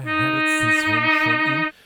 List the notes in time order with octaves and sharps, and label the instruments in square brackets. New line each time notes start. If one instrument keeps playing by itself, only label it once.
[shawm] D#4